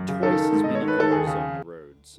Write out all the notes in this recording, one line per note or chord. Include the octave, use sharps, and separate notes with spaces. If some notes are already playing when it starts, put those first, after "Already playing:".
Already playing: F#2
C#3
D#3 A4
D#3
G#2
G#2 D#5
C#5
D#3
B4
D#3 A4
D#2 G#4
C#3